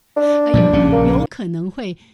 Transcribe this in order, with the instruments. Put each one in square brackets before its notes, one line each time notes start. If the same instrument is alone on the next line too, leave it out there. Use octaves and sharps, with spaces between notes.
[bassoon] D4
[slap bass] A#2 F3 G3
A#1 C#3 C#4
[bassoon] A#3